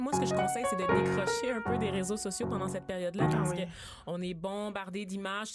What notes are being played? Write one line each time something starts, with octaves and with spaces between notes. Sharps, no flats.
F#1 F#2 F#3 G#5
D#5
F#5
C#5
C#5
F#1 F#2 F#3 A#4
A#4
F#1 F#2 F#3 F#4
F#1 F#2 F#3
D#2 D#3 F#3